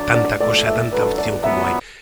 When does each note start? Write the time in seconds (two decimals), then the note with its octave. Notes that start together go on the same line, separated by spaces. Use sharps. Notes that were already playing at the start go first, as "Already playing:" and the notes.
Already playing: D3 F#3 D4
0.14 D5
0.40 B1 A2 A3 D5
0.66 E5
0.92 F#2 F#3 D4 A4 B4
1.18 D5
1.44 F#2 F#3 B3 E5